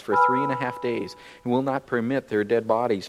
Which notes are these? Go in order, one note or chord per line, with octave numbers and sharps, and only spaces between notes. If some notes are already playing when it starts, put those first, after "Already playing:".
B4 G#5 B5 E6 F6